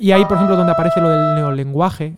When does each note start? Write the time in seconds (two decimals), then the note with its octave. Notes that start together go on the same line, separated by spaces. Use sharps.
0.13 G3 D#5
0.31 E5